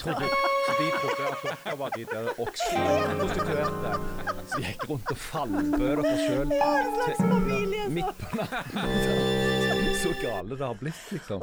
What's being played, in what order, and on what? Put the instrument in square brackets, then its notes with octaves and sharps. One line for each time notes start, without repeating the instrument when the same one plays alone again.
[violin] C#5 C#6
[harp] F#2 [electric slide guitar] D#3 G#3 [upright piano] C4 D4 [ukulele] D#5 G5
[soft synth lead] D4
[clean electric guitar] G#5
[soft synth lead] A4
[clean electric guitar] F#3 A4 [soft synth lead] A#4
[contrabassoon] C2 [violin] G4 A6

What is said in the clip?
Trodde, så de trodde at dere var de der Oxy-prostituerte som gikk rundt og fallbød dere sjøl. Ja, en slags familie. Ja, Midt på natten. Så gale det har blitt, liksom.